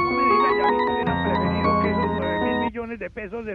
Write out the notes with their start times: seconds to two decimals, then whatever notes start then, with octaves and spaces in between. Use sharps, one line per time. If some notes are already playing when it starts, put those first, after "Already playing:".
Already playing: F4 C#6
0.11 B3
0.30 G#4
0.40 A#5
0.49 G#4 B5
0.64 G#5
0.68 B3 A#5
0.79 B5
0.87 B3 A#5
1.07 F2 A#5
1.26 G#3
1.35 B5
1.45 F2
1.64 G#3 C#6
1.84 G#3 B5
2.03 G#3 A#5
2.22 D#4 A#5
2.41 B3